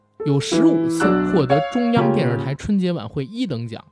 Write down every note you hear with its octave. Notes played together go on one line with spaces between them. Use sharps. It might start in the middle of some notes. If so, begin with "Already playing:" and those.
A4
E3 E4
B1 F#3 D4 D5 E6 F#6
C#5 F5
C#3 A#3 C#4 F4 G4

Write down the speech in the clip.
有十五次获得中央电视台春节晚会一等奖。